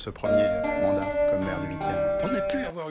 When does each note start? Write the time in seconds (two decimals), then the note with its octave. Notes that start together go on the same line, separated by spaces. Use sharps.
0.24 A#3 D#5
0.64 D4
1.02 D4
1.42 D#3
1.80 G3 G5
2.19 G3